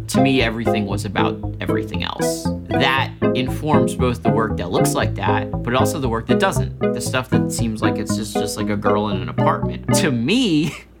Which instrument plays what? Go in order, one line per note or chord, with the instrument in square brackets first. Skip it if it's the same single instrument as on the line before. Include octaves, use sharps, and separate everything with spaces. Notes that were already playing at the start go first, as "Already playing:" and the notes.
Already playing: [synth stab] A1
G#2 G#3 C4 F4
A1
G#2 G#3 C4 F4
G#1
G#2 E3 A3
G#1
G#2 E3 A3
F2
E3 B3 E4
F2
E3 B3 E4
A1
A2 F3 G#3 C4
A1
A2 F3 G#3 C4
E2
D3 G#3 C4 F4
E2
D3 G#3 C4 F4
A1
G#2 G#3 C4
A1
G#2 G#3 C4
C2
B2 G#3 B3
C2
B2 G#3 B3
A1
G#2 E3 B3
A1
G#2 E3 B3
G#2
G#3 B3
G#2
G#3 B3
B1
B2 G#3 D4
B1
B2 G#3 D4